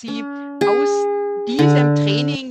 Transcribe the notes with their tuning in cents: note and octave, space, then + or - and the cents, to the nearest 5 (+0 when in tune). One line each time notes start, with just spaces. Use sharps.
C#4 +40
G#4 -30
D3 -5